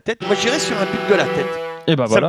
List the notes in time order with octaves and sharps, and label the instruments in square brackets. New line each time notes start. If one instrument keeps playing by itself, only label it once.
[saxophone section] E3 [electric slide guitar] F#3 G4